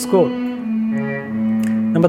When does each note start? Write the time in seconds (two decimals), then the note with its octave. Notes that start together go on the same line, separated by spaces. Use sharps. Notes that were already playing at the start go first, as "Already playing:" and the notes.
Already playing: B3
0.58 A3
0.92 C#3
1.26 A2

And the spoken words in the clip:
score. Number